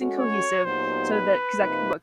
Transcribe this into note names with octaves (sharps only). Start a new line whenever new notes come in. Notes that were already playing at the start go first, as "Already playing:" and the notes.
Already playing: G#3 C#4 F#4 A4
C#5
A#2 F#3 B3 D#4 G4 C5
B4
C3 F3 A#3 D#4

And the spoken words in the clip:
and cohesive so that because that what